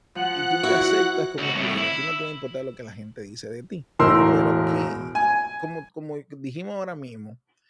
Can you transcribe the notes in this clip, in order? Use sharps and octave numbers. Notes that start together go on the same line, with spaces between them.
F3 F#5 F#6
E4 F#4
C#2 F#4
C2 A2
E4
E1 A2 A#4 C6 E6
G#5